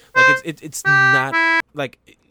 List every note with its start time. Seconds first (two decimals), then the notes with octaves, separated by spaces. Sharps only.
0.16 C5
0.86 G4
1.32 E4